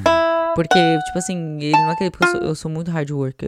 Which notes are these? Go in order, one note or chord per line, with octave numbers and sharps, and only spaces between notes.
E4
F#5
A5
F4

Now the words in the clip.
Porque, tipo assim, ele não acredita, porque eu sou, eu sou muito hard work.